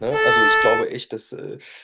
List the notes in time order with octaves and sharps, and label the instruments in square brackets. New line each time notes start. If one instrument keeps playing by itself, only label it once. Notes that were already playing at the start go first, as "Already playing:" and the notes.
[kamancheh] A4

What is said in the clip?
Ne? Also ich glaube echt, dass, äh,